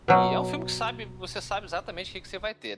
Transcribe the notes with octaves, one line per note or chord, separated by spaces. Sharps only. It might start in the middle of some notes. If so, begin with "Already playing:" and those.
B2 F#3